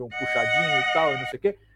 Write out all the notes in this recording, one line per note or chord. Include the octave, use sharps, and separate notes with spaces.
D#5 F#5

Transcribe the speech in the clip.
um puxadinho e tal, e não sei o quê.